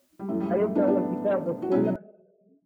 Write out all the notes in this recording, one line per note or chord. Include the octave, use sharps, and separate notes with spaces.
G3
F#2 E3 A3
G3
A3
G3
A3
B3 D4
B3 D4
F#4
B2 F#3 C#4 E4